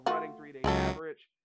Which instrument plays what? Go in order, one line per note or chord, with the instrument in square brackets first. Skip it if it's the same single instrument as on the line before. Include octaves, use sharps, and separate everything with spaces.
[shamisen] A3 F4 F#4
[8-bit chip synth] C#2 F#3 [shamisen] G#3 G#4 A4